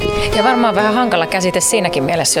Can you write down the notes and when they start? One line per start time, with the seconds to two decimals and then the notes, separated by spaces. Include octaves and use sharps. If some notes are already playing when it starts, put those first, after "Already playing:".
Already playing: G#3 G#4
0.32 A4
0.79 B3
1.71 F3